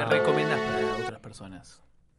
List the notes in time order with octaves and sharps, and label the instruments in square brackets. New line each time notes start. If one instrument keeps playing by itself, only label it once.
[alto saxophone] A3 [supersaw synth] F#4 [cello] A4 [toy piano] C5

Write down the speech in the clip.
le recomendás para otras personas.